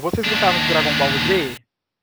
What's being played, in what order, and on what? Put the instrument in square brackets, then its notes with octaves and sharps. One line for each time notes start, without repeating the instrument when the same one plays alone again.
[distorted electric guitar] D#2 D4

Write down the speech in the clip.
Vocês gostavam de Dragon Ball Z?